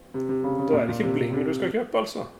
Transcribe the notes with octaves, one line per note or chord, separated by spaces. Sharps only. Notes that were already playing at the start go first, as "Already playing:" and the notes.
C3
C3
C#3
C#3
A#2
A#2
C3
C3
C3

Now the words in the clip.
da er det ikke bling du skal kjøpe, altså.